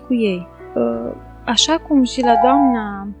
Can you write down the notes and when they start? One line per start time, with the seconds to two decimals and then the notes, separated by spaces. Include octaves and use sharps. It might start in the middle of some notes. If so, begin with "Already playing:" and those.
2.23 G#5
2.29 F5
2.35 G5
2.41 B5